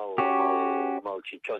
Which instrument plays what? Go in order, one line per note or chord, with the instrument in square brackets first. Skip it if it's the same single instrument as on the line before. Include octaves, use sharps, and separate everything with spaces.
[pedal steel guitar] C#4 F#4 G4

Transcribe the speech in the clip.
el, amb el, amb el xitxó.